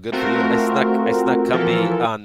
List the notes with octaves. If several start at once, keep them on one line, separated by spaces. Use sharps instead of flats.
A3 C4 F4 F#4 A#4
E3 F3 F4 A4 A#4